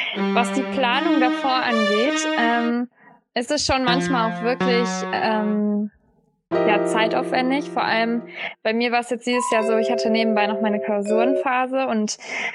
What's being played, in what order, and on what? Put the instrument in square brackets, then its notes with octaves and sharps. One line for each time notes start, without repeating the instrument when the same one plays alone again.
[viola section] G3
D#4
D5
D#4
[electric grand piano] F3
F#3
[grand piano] F3 E4 G4 A#4 D#5
[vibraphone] B5 C6
G4 C5 E5
F#4 C#5 D#5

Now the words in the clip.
Was die Planung davor angeht, ähm, ist es schon manchmal auch wirklich ähm, ja zeitaufwendig. Vor allem bei mir war es jetzt dieses Jahr so, ich hatte nebenbei noch meine Klausurenphase und